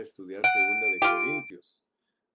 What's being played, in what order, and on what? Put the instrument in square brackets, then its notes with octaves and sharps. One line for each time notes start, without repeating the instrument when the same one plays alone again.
[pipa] F#5 [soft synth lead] D7
[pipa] F4 G4